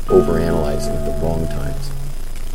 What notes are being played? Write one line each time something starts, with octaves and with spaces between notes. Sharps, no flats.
C#3 A3 F#4 E5 D#6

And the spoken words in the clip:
overanalyzing at the wrong times.